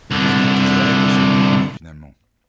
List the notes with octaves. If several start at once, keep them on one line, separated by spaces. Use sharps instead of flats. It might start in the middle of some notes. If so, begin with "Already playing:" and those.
C2 D3